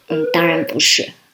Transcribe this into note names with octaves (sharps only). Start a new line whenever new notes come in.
A#4
B4
C5
C#5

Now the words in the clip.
嗯，当然不是。